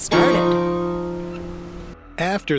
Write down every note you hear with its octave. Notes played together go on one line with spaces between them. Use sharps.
F3 D#4 C#6 D6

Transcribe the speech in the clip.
started. After